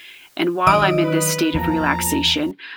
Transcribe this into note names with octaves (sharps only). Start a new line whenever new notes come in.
D#3 F#3 D4 D#5 D#6 D7
B4
E2 F3 A#3 A5 A#5